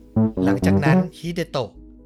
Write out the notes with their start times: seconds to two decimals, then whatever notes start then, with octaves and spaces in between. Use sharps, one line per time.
0.16 A2
0.37 F#2
0.47 G2
0.62 F#2
0.70 G2
0.86 D#3
0.93 F#3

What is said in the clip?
หลังจากนั้นฮิเดโตะ